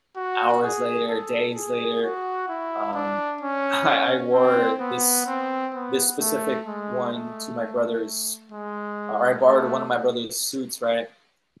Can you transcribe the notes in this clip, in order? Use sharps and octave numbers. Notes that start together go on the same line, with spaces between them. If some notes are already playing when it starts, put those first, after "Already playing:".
F#4
G#4
A4
G#4
F#4
E4
D4
C#4
C4
B3
C4
B3
A3
G#3
A3
G#3
A3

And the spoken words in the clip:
hours later, days later, um, I, I wore this this specific one to my brother's, or I borrowed one of my brother's suits, right?